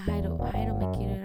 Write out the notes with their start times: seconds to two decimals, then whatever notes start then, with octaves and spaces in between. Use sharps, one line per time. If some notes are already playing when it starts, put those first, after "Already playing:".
0.07 E2
0.39 D#1
0.54 G1
0.81 F#2
0.95 A#1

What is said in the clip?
Jairo, Jairo, me quiero ir